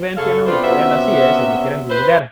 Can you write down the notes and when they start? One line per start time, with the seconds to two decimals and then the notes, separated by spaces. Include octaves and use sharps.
0.17 F#2 C#3 G#4 A4 C#5 F5
0.46 B3 C4 D4 F4 B4 C5
0.64 C3 B3 C#4 F#4 E5
1.89 B4 C5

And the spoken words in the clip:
Ben tiene un historial así, ¿eh? Si lo quieren googlear.